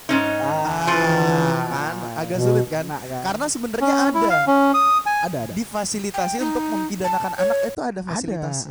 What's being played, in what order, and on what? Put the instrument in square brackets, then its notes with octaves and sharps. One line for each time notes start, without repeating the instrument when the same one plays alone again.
[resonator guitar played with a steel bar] G#2 C#4 D#4
[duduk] E3 [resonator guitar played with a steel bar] F3
[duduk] B2
[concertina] C#4
E4
F5
C#4
D#6
G#5
[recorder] G5
D#4
A5
C#5